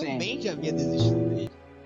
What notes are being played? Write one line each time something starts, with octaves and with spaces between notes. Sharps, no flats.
A#1
E2
A#2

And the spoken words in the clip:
também já havia desistido dele.